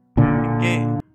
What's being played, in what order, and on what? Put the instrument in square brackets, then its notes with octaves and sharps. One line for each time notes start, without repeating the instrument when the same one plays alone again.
[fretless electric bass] A#2 D3